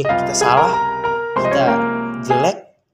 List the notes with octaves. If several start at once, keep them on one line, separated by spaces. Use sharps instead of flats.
D#5
C#2 C3 G3 F4 F5
G#4 G#5
A#4 A#5
A#4 A#5
A#4 A#5
C2 C3 F3 G#3 C5 C6
D#5
C#4 C#5
A#3 A#4
G#4 G#5